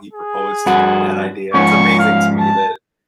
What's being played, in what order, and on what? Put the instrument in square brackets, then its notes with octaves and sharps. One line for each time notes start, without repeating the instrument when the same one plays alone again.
[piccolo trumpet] G#4
[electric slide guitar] G2 F#4
[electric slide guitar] G#2 F3 C#4 [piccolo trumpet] C#6
[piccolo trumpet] F5
A5